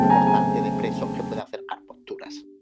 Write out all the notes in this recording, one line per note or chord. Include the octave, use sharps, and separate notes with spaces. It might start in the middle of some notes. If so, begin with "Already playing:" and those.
Already playing: E2 C#3 F#3 A3 C4 G5 A5
G#5 A#5
G#5 A#5